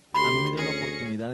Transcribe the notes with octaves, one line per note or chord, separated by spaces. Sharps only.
D2 G4 B5 C6
C#4 G#4 A#6 C#7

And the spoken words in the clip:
a mí me dieron la oportunidad